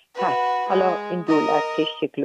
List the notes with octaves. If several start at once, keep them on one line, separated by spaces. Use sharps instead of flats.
F#4 B4
G#3
A#4 D#5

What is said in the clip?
هست. حالا این دولت چه شکل